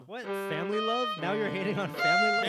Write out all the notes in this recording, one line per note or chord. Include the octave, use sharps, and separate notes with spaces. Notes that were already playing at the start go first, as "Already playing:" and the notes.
G3
D#5
D3
F5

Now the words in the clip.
What family love? Now you're hating on family love?